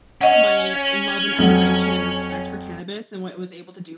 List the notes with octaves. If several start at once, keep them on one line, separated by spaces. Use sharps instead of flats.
C#4 D#5 F#5
F2 F#3